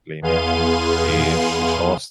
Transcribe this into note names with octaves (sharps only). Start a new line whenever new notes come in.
E2 B3 G#4 F5 C6 D#7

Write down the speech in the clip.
playmaking. Mm. És, és ha azt